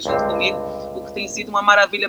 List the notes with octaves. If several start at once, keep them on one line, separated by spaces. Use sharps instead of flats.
C#2 G2 D3 C4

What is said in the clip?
junto comigo, o que tem sido uma maravilha